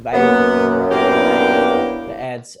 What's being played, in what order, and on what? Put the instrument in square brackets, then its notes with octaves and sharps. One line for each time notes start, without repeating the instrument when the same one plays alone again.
[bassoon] F#2 [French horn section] A#3 [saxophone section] B3
[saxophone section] A#3 G4 [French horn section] B3 D4 E4